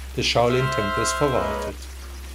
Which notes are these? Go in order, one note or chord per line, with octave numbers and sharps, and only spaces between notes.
C5 E5 C6 F6
G#3 A#3 D#4 B4 C#5